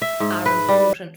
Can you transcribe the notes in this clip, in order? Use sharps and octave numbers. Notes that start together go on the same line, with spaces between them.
E5
G#2
B4
G3